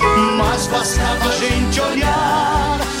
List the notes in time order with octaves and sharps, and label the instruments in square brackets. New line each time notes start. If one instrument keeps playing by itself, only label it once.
[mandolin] G#4 B4 C#6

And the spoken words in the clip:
Mas bastava a gente olhar